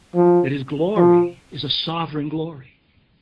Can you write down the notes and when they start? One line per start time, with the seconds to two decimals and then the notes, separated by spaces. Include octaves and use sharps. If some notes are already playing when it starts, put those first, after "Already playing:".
0.15 F3
0.97 F3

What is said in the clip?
that his glory is a sovereign glory.